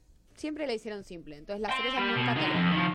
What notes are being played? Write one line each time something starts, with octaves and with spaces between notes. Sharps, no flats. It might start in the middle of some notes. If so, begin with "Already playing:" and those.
G5 C6
G4 B5
B2
D3 D#4
F2
D#3 F3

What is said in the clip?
siempre la hicieron simple. Entonces la cerveza nunca te alejó,